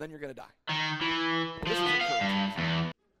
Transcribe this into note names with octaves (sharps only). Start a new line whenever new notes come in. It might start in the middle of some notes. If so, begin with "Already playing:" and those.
D#3
E3
F3
B3
F5
G2
E2